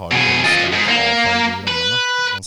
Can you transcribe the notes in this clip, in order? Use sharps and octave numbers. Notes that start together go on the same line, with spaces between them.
B2 G#4
F4 D#5
G#2
A#3
B4